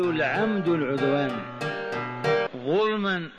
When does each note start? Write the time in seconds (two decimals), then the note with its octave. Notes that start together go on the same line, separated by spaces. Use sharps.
0.03 B2
0.35 G3 A#3
0.66 B2
0.97 G3 A#3
1.29 B2
1.61 G3 A#3
1.92 B2
2.24 G3 A#3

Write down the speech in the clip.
العمد العدوان ظلما